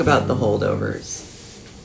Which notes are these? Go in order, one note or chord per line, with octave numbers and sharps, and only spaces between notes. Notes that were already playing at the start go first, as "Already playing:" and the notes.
G2 D3 F3 G#3